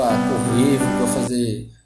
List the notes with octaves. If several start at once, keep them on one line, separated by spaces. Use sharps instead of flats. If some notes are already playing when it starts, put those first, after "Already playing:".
C3 G3 B3
C3 G3
B2 G3 D4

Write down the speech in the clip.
a correr, voltou a fazer